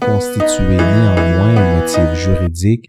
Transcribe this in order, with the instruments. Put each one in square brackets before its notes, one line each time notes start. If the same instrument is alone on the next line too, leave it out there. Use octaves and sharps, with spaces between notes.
[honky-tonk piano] B3
D#4
E3
E3
B3
D#4